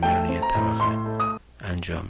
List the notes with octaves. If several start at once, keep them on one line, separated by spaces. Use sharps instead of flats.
A3 G5
C4
A#5
A2
A2 C6
A3
D#6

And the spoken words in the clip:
میان یه طبقه انجام